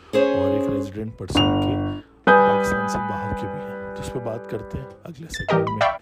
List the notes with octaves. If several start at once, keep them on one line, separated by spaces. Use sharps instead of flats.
C#4 G#4 C5 C#5
G1 F7
G3 B4 G#5 D#6 G6
A6
E3 G3 G4 A#4 D#5
B5
D5 E5 F5 G5 B5 C#6